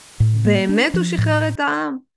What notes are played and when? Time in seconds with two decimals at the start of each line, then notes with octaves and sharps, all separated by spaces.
0.20 A2
0.45 A#3
0.69 D4
0.94 F3
1.18 A2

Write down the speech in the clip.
באמת הוא שחרר את העם?